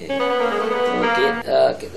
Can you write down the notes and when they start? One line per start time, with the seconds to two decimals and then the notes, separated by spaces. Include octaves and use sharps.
0.10 C#4
0.19 B3
0.30 B3
0.40 A#3
0.50 G#3
0.61 A3
0.71 B3
1.01 A#3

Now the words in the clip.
Kita,